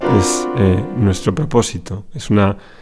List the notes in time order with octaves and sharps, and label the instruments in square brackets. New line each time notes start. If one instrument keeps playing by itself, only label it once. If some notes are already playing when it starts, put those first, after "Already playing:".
[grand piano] C4 D4 F4 F#4 A#4 B4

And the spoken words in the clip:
Es eh, nuestro propósito, es una